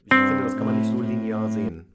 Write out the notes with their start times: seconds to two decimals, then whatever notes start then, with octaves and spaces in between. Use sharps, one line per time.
0.11 G2 C4
0.58 A2
1.04 A2